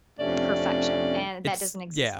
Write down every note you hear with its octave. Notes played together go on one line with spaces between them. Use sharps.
F2 C3 A3 C#4 D4 D5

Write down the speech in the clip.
perfection. And that It's- doesn't exist yeah.